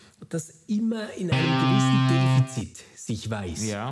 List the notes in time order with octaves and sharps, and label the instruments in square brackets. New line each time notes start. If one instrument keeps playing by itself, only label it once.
[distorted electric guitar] C3